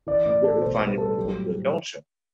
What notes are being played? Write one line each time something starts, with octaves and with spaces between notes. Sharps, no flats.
E3 D5
A2 D5
A2 A4
B2 C5
G3 B4
G3 A4
F#3 G4
A2
A2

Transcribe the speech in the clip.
what we find in popular culture.